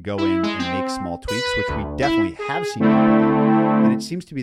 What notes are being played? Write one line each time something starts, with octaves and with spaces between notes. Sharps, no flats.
E4
G#3
C4
B4
D2
E4
G#4
D3 A3 C4 E4